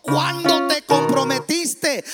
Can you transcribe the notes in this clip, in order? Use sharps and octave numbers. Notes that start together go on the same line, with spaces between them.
C#3
C#4 F4
B2 D#3 A#4 A5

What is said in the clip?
¿Cuándo te comprometiste